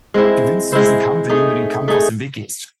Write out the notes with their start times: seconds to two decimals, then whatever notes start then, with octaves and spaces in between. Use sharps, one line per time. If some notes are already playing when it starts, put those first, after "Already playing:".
0.14 G#3 C4 E4 C5
0.72 G#3 C4 E4 C5
1.29 A3 D#4 G#4
1.88 A3 D#4 G#4